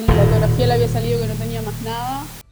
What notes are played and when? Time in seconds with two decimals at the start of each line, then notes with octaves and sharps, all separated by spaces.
0.08 D#1 A2